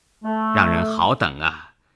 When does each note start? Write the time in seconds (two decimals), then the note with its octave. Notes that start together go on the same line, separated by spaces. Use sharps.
0.24 A3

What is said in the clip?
让人好等啊，